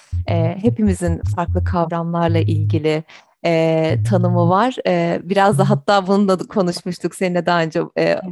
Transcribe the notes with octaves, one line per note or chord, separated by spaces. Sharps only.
F2
G#2
A#2
A#2
F2
F2
F2
G#2
F2
G#2
A#2
G#2
A#2
C#3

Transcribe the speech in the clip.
e, hepimizin farklı kavramlarla ilgili e, tanımı var. E, biraz da hatta bununla da konuşmuştuk seninle daha önce e, evet.